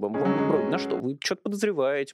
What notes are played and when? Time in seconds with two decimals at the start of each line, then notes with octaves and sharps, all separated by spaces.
0.14 G#3 C#4
0.25 F#3
0.38 G#3
0.51 C#4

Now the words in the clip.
Вам, вам бронь на что? Вы что-то подозреваете?